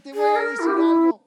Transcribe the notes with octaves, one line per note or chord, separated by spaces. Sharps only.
G#4
A#4
E4
G4
E4